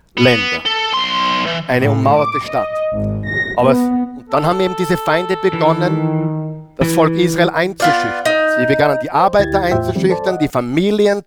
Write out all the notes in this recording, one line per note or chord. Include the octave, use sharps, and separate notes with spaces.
B3
A4
B1 C6
E3
A2
D6
D#5
G#1
A#6
B3
A4
D#3 E3
E3
B3 F4 D5
D#4
C5
D2 E4 G4 G#6 A6
E2 A2 F4 C5 E5 G5
D#3 F3 G3 C4 G4
A4 C5 D5 A5
D#5 F#5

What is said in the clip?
Länder. Eine ummauerte Stadt. Aber es, und dann haben eben diese Feinde begonnen, das Volk Israel einzuschüchtern. Sie begannen die Arbeiter einzuschüchtern, die Familien